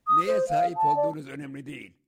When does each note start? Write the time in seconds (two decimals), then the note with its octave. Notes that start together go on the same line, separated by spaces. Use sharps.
0.08 D#6
0.27 C5
0.49 F5
0.77 A5
0.97 D5